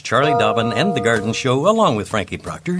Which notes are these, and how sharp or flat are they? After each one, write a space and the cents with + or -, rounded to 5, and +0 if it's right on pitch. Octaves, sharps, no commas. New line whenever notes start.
A#4 +30 F5 +0 D#6 -30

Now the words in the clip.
Charlie Dobbin and The Garden Show, along with Frankie Proctor.